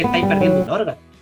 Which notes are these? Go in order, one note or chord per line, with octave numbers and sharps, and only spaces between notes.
B3
G3
F#3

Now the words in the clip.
estáis perdiendo un órgano.